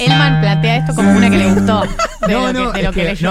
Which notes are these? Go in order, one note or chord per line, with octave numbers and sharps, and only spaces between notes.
D#3 G5
G2 G3